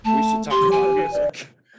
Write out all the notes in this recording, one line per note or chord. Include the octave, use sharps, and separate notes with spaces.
A3 A5
G4 C6
G#5
D5